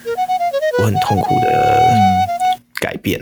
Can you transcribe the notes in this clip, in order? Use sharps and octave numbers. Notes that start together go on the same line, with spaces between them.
A#4
F#5
F#5
F5
C#5
D#5
B4
F#5
G#5
F#5
G#5
F#5
F5
F#5